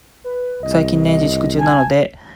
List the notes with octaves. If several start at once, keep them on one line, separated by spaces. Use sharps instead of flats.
B4
C2 D#5
G#5 A5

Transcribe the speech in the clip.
最近ね、自粛中なので、